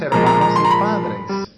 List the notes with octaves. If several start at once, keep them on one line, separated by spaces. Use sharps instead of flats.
A#2 F3 G#3 A#5
A#5
A#5
C6
A#5
B5
G3